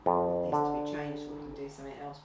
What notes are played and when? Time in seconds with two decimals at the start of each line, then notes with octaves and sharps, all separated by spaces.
0.06 F2
0.52 D3